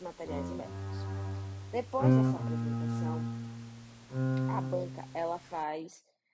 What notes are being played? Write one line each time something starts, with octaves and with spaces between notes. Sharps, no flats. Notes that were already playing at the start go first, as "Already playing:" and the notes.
F2
G2
C3
A#2
C3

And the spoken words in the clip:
materiais e métodos. Depois dessa apresentação, a banca ela faz,